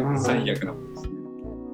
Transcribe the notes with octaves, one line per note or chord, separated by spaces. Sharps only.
G#2
B3
C#3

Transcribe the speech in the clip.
うん最悪なことですね。